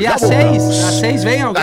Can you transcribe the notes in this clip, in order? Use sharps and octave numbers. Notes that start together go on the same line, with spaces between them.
A#2 D#4 B4 D5 F#5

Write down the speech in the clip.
E já a voltamos. seis? A seis vem alguém?